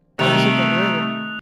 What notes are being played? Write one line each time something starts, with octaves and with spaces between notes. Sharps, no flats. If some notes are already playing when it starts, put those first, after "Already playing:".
C3 D#3 G3 A3 F#6 F7